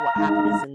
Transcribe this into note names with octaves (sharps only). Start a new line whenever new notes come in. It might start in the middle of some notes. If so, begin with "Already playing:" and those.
Already playing: F5 A#5
G#3 D#4